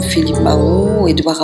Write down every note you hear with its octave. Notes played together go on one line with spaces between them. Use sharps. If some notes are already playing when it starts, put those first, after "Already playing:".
Already playing: E2 B2 F#3 C#5
D5
A4
E2 B2 F#3 G#4
C5
A4
A#4
E2 C#3 F#3 A#4